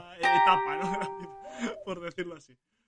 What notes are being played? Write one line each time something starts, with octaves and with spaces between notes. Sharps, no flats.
G4 A#5